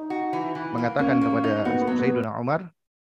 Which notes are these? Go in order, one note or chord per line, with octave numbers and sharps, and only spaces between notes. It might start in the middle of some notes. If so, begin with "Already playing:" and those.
Already playing: D#4
F#4
E3
E3
A#3
A#3 C#4
A#3
D#4
B3 F#4
B3
F#3
B3